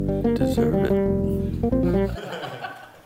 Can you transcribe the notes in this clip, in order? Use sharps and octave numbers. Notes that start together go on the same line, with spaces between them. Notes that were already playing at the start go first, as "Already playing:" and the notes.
Already playing: G1 G2
G3
A#3
F1 D#2 C4
A#3
G3
G3
F1 D#2
A#3
A#1 A#2 C4
F3
G3